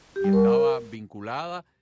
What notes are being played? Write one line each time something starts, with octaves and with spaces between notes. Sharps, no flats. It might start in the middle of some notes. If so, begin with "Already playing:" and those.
G4
G3
A#4